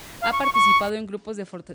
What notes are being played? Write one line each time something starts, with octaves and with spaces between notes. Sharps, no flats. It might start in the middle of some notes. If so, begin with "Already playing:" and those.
F5
C#6
C#6
C#6